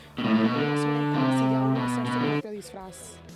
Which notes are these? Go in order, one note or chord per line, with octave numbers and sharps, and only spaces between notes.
B2
A2
A2
B2
D3
C3
B2
B2
D3